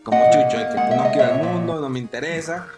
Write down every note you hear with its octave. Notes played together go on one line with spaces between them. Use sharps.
A#2 D#5 F#5
A#3
A#3
G#3 F#5
E5
G#3
D#5
A#2 C#5 E5
A#2